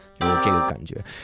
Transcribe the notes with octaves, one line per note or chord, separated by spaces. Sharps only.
C4 G4 A#4 D5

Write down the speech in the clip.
就是这个感觉。